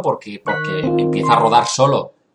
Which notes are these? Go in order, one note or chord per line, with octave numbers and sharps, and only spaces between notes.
D#3 C#6 F#6 B6
C4 F4
C6